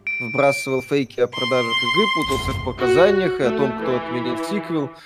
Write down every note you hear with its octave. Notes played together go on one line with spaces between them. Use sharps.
D7
C6
F#4
A3
E3